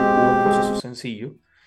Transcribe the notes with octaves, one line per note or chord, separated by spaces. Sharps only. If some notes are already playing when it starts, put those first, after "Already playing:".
Already playing: B2 G#3 C4 G4
B2
G#3 C4